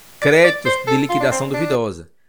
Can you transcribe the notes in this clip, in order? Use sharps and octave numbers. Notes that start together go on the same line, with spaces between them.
D5
D5
C5
A4
F4
D4
C4
D4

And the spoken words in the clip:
créditos de liquidação duvidosa.